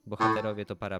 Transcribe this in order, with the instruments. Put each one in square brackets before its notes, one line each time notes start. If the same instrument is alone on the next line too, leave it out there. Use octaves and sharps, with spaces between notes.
[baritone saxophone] A2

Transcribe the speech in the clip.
Bohaterowie to para